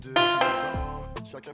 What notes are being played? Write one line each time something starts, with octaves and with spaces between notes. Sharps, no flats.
F4
C4